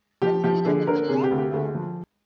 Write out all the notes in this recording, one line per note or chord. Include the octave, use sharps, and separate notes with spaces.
F3 G4
F3 G4
D3 G#4
D3 A#4
C3 G#4
G4
D2
G4
D2 G#4
F3